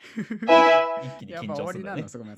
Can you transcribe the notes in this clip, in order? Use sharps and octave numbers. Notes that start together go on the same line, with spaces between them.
E4 B4 E5 G#5